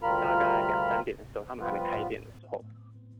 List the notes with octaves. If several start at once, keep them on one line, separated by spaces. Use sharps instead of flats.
D2 G3 F4 A#4 B5 F6
F3 G3 B3 F4 B4